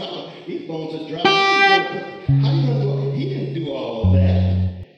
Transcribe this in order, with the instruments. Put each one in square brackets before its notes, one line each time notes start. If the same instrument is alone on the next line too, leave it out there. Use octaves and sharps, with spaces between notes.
[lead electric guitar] G4
[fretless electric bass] C#3
F#2